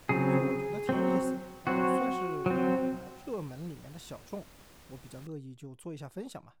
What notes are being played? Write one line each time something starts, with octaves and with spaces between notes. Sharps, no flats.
C#3 F#3 C4 G#4
F#3 C4
F#3 C4 F#4
F#3 C4